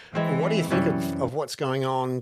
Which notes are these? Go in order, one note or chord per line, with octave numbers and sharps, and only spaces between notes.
E3 G#3 C4
F#2 C3 E3 G3 C#4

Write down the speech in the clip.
What do you think of, of what's going on?